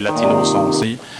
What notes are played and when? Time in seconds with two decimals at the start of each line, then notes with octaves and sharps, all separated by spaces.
0.08 D#3
0.16 A#2
0.23 C3
0.30 D#3
0.38 C3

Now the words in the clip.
Latinos sont ci.